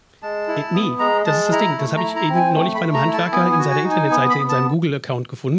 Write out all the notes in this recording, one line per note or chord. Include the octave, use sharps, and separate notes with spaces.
G#3 A5
E4
B3
G#3 A#5
G#3 A5
E4 A#5
A3
A#5
E4
A#5
C4
G#5
A3
B5
A3
A#5
E4
A5
B3 G#5
G#5
F#4
G#5
D#4
G#5
B3 G#5
B5
B3
A5